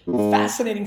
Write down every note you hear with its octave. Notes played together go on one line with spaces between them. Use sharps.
F2
B2
G#2